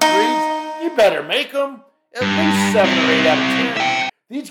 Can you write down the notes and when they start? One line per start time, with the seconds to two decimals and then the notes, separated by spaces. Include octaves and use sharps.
0.01 D#4
2.21 G2
2.84 C4 E4
3.77 E5 G5